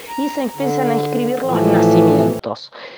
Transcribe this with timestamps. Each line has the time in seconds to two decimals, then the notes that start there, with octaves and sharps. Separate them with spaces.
0.09 A#5
0.56 D3
1.44 A2 E3 F3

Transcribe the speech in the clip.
y se empiezan a inscribir los nacimientos.